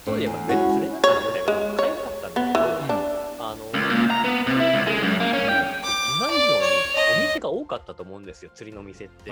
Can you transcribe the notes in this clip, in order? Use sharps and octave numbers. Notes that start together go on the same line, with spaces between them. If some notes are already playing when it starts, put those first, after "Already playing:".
A2 D4
E2
G#3 C#4 E4 F#4
C#5
G#3
C#5
B3
E3
D4
C#2
A#2
A#5
B3
C3
E4
C#2
G#3
F#2
A#3
C#4
G5
D6
D5
C#5
D#5